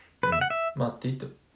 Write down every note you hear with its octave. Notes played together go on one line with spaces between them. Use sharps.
B4
E5
F#5
E5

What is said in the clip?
うん、まあって言って